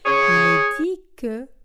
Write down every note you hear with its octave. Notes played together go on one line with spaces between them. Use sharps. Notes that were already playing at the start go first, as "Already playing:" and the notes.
G#4 C#5